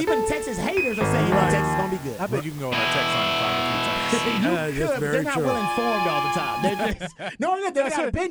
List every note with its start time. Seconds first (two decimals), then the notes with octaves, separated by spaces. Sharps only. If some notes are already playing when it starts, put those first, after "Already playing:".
0.07 A4
0.77 D#7
1.01 G#1
1.32 D#2
2.73 B2 E4
5.45 F4 D5 G#5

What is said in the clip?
even Texas haters are saying right. no, Texas is gonna be good. I bet right. you can go on our text line and find it a few times. you uh, could, but they're not true. well informed all the time. They're just no, they got opinions.